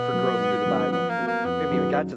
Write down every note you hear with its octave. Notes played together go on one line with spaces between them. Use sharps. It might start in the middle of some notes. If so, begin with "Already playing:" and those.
Already playing: B2 B3
F#3 A#3
G#2
D#3 F#3 A#3 C#4
F3 B3
A#3
B3 F#4 A#4
A#3
F2 B3
D#3 F#3 C#4 G#4
B3